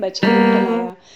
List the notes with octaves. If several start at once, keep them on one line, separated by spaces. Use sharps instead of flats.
G3 A#3 B3